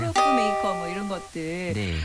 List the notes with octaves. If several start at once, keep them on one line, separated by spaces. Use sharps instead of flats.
G4 D#5